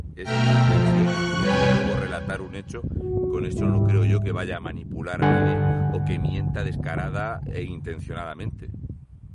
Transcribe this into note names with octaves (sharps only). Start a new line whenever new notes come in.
B2 A3 E5 G5 A#5 F6
F3
C#6 F#6
C3 G3 B4 C#5 G5 G#5
F#4
G#2 G3 E4
G2 D3 F#5 G#5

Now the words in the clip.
es mi intención y, desde luego relatar un hecho. Con eso no creo yo que vaya a manipular a nadie o que mienta descarada e intencionadamente